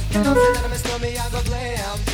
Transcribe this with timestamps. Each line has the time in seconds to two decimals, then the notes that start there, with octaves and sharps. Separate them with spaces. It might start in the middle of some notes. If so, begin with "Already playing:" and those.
0.14 G#3
0.25 C#4
0.35 B4